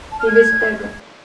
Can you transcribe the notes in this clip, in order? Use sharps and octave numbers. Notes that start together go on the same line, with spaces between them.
A5
F6
G#6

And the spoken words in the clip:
и без эго,